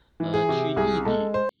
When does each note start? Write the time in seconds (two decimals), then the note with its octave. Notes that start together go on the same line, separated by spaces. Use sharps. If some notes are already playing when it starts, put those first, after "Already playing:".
0.20 E3
0.34 G#4
0.49 C3
0.76 C2 G#4
1.05 G#3 A4
1.34 C5